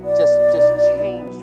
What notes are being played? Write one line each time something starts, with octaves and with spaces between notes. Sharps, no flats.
D5